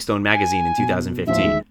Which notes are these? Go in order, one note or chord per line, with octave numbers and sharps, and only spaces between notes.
G#5
B2
A1 D#2 F3 E5
D#3 G#3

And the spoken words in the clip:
Stone magazine in 2015.